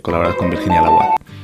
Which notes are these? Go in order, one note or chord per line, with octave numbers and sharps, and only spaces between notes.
B4
C5
D#5
D#4
A5
A5
F#5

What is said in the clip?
colaboras con Virginia Laguat.